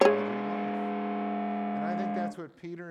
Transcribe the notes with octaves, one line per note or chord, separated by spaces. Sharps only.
G#3 D4 G#4 C#5